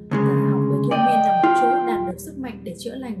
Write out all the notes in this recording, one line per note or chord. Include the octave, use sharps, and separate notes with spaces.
D2 C#3 G#3
D5 D#5 G5
F4